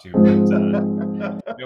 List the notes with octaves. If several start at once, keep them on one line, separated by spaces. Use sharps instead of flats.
G#2 F3 G#3 C4